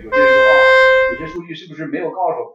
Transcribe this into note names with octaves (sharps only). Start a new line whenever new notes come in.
C5